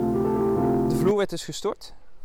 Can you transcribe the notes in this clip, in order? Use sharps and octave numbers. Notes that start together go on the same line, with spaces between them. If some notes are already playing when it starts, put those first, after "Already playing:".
Already playing: D2 C3 F3 F4 A4
G4
A4
E4 G4
D2 C3 F3 F4 A4